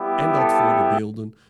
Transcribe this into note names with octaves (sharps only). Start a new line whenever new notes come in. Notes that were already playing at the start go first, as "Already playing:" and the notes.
Already playing: G3 B3 E4 G4
A4